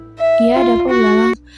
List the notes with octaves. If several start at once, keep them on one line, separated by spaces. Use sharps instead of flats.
E5
F4
F#4